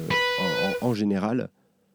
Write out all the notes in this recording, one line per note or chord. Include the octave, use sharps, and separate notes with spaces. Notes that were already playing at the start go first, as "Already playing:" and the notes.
B4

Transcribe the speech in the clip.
en, en- en général.